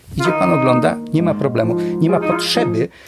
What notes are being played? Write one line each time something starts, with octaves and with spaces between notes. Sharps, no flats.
F4
D#3 D#4
A#3
G#2
F3
F4 G#4
D#4
F4
F3 D#4